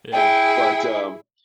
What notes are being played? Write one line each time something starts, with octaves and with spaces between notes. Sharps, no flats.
E4 G#4 G5